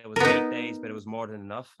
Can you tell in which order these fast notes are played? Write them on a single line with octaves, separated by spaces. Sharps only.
A#4 B3 D#4